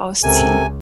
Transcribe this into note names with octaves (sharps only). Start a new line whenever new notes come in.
C#2 C3 C4 A4 A#4 G#5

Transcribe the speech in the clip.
ausziehen.